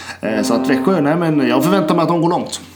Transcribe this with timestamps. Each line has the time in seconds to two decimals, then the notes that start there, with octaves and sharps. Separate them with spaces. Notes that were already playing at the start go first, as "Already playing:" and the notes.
0.24 C3
1.13 D#4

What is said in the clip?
Eh, så att Växjö, nej men jag förväntar mig att de går långt.